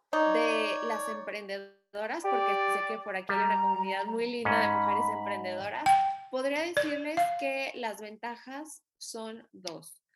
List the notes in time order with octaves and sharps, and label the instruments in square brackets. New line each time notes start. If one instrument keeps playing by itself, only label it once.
[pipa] D#4 [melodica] C#5 D5
[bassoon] G4 [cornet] D5
[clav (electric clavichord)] G3 [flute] A#5
[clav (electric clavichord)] G#2 C#4 [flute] B5
[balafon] G5
D5
F5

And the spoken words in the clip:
de las emprendedoras, porque sé que por aquí hay una comunidad muy linda de mujeres emprendedoras, podría decirles que las ventajas son dos.